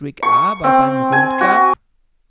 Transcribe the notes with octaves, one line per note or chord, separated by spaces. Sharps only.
C#6
C4
G#5
F#4